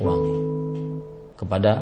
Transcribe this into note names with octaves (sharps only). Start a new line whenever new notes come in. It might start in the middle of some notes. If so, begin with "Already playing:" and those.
D#3 C4 A4 B4 B5